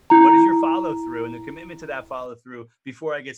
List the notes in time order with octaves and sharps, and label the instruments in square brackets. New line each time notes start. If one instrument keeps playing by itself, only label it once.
[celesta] E4 A#5